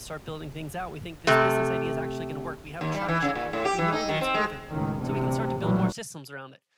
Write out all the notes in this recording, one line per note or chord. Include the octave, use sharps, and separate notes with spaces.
C3 A3
D#2
G3
E3
C#3
A#2
A2
G4
E3
D#4
D#3
C4
G#3
C#2 A2 D#3
A1 D2 C3
F1 B1 A#2 E3 F#3 G3